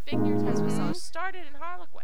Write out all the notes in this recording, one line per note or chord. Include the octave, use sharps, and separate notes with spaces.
A#2 G#3 D#4
D#3 G#3 D#4 G#4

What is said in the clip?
big New York Times bestsellers, started in Harlequin.